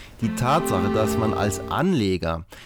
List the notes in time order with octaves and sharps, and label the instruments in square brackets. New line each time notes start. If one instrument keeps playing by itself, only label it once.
[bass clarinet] F3 [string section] A3
[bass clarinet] C4 [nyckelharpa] G4
[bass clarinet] F#2